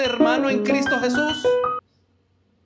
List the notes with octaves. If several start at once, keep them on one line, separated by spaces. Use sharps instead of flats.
F#7
D#4
C#4
G#3
C#4
G6
B3
F#6
F#7
B4
D#6